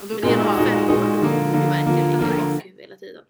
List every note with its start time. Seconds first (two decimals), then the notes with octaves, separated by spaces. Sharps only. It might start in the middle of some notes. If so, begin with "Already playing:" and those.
0.23 A#2 G#3 D#4 F#4
0.56 A#2 G#3 D#4 F#4
0.88 A#2 G#3 D#4 F#4
1.21 D3 F3 A#3 F4
1.53 D3 F3 A#3 F4
1.86 D3 F3 A#3 F4
2.19 D3 F3 A#3 F4